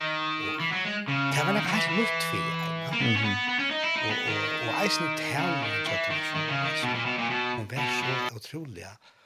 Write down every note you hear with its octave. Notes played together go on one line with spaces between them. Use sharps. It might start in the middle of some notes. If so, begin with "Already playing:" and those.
Already playing: D#3
E3
F#3
G#3
C#3
C#3
D#3
F#3
E3
E3
A#3
B3
C#4
B3
B3
C#4
D#4
E4
D#4
B3
D#3
C#3
D#3
E3
D#3
D#3
C#3
D#3
B2
A#2
B2
A#2
B2
B2
B2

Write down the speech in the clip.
og det har vært noe helt nytt for i ja. Mm -hmm. Og, og, og eisen talen kjøtt om å kjola, så hun var så utrolig, ja